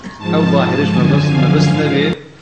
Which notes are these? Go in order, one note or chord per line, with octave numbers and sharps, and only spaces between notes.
G#2 F3 A5
A5
F#2 D3 F3 G#5
F5
G#2 F3 F5